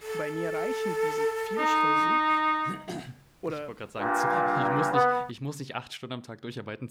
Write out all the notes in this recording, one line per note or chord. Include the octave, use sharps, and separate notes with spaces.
A4
D#4
G2 A#2
B3